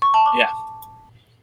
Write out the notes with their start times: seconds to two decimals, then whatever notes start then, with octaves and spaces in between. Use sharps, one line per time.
0.02 C#6
0.14 A5
0.26 D6